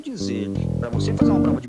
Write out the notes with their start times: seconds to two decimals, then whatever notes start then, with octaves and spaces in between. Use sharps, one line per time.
0.20 G2
0.55 E1
0.93 G1 G2
1.21 F#1 E2 A#3 D4